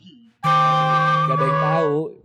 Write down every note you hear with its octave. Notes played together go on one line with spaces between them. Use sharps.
D#3 C5 G5 D6
B4 C#5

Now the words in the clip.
Lagu gak ada yang tahu.